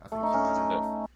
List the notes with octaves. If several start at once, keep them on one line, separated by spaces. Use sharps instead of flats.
A3
D#4
C#4